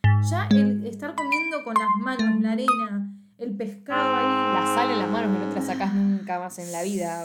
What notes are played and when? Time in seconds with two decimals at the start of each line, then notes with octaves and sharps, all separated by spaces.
0.04 G#2
0.51 G#3
1.18 B5
1.32 D7
1.76 C6
2.19 A3
2.68 D#6
3.92 G#2 C4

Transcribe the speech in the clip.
Ya el estar comiendo con las manos la arena, el pescado ahí. La sal en las manos que no te la sacás nunca más en la vida.